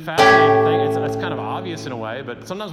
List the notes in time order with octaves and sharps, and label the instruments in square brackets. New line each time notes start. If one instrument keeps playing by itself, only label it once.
[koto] A2 C#4 G4